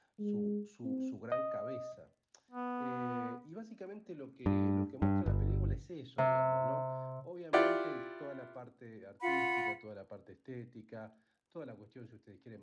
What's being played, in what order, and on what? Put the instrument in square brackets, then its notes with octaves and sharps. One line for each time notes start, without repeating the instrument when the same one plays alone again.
[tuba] G#3
C4
[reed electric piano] D#5
[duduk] B3
[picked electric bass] G2
G2
G1
[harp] C3
[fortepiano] E4 F4 G4 D5 F#5
[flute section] F4 F#5 B5